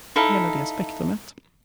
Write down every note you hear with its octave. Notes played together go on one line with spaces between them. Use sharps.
D#4 E4 A4 F5